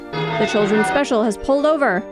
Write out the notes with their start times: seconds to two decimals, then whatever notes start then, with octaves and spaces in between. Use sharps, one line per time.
0.13 D#3 A#3 G#4
0.27 A2 A3
0.40 A3 F#4
0.55 A2 E3
0.72 F#3 D4
0.85 E4 C5 D#5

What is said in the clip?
The children's special has pulled over.